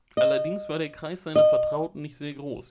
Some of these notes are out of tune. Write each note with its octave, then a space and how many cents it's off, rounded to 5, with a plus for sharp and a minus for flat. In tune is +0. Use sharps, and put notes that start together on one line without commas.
D#5 -20
D#5 -25